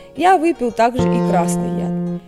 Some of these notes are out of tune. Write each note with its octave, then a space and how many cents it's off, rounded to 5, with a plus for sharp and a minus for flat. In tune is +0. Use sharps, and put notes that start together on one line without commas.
F3 +0 A4 +25